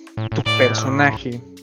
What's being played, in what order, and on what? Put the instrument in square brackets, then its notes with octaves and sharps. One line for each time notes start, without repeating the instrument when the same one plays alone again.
[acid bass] A2
A2
[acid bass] A2 [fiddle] D5